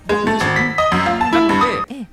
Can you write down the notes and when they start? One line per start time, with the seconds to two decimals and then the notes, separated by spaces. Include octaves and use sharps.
0.09 G#3
0.27 A3
0.41 G#1
0.56 B6
0.78 D#5
0.92 F#2
1.06 F4
1.21 A5
1.33 E4
1.49 G2
1.61 D#6